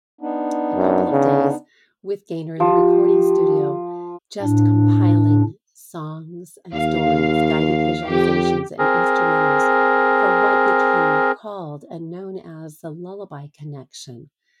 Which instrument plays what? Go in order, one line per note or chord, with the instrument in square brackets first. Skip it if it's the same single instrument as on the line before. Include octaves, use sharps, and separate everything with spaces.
[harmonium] B3 D4 D#4
[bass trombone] F#2
C#3
[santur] F3 [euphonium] G4
[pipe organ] A2 D4
[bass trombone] D#2 [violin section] F5
[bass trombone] F2 [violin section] G4
[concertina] C4 G#4 A#4